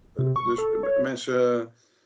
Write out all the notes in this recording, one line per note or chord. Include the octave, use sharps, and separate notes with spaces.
C3
C#6
A4
C#5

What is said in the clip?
dus mensen